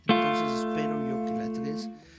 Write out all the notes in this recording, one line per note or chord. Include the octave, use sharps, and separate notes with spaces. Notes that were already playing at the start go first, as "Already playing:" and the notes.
A3 F4